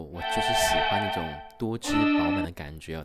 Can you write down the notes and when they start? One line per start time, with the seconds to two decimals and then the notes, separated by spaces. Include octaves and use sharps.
0.18 A3 E5 F#5 G5 A5 G6
1.87 D4 D#5 E6